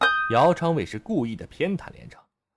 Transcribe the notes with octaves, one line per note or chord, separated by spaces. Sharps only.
D#6 G6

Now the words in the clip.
姚长伟是故意的偏袒连城。